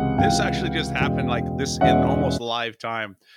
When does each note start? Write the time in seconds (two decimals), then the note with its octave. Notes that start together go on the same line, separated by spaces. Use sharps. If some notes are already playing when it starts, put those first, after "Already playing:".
Already playing: C#2 C3 E3 G#3 F#5
0.18 C#2 C3 E3 G#3 F5 G5
0.99 E2 B2 G#3 C#4
1.81 E2 B2 G#3 C#4 E5 F#5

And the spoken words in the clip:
This actually just happened like this in almost live time.